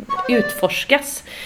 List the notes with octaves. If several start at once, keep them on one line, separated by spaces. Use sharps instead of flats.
C#6
F#5
C5
D5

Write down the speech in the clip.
utforskas.